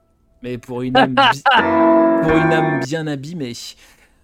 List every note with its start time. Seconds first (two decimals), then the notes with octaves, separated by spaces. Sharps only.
1.57 F#2 E3 A#3 A5
2.28 F#2 F4 G5 C#6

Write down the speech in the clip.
Mais pour une âme, bi- pour une âme bien abîmée.